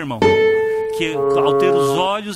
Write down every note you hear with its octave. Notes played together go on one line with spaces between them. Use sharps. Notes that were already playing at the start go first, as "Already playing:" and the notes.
A4
C#3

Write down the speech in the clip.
irmão? Que ao ter os olhos